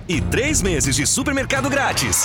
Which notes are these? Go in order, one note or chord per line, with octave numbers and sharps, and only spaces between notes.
A#1 F2
D1 A#1 E2